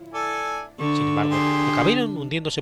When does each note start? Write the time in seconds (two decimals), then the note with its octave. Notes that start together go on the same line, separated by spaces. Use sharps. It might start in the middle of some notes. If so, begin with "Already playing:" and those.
0.14 A4 D5 G#5
0.79 D3 C#6
1.31 G4 G#4 C6